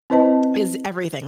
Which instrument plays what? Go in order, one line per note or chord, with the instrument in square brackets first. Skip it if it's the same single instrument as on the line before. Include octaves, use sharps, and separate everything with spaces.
[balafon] C4 E4 B4 C5 D#5 A5